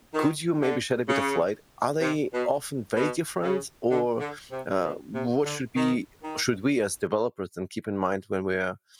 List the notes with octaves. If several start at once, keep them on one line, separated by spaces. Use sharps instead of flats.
D#3
D3
C#3
C3
B2
B2
C#3
D3
D3
C3
B2
C3
D3
D#3
D#3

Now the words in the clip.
could you maybe shed a bit of light? Are they often very different or uh, what should be, should we as developers then keep in mind when we're,